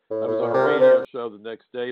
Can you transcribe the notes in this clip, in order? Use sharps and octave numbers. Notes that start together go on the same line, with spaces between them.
A2
A2
A#2
C3 A#4
D3
C3 C5